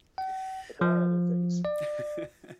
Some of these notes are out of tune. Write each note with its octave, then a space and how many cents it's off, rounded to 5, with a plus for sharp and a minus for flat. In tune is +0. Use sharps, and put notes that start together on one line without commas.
F#5 +45
F3 +10
D5 +25